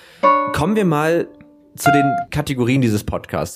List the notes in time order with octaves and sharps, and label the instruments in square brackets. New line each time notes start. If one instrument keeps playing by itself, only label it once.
[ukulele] D4 C#5 B5
[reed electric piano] F5